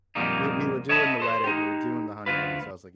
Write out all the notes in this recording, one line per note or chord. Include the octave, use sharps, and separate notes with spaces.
F2 A#2 G3 A#3 D#4
C#5 D#5 E5 A5 B5
A4 C5
D#4 G4
D2 F4 B4